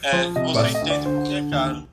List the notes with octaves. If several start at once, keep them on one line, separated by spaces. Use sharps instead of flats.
F3 C5
C3 D#5
A3 D5
D#5
D2
D5
D3 C5
D3
D#2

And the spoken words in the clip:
É, você passe... entende porque é caro.